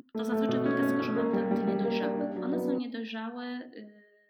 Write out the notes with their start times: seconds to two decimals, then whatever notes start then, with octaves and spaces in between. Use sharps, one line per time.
0.15 A3
0.32 A3
0.49 B2
0.66 C#4
0.82 C#4
1.00 C#4
1.16 A#3
1.33 G3
1.51 G3
1.68 G3
1.84 A#3
2.02 D4
2.19 D4
2.36 F#3
2.53 B3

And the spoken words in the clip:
to zazwyczaj wynika z tego, że mamy talenty niedojrzałe. One są niedojrzałe, y,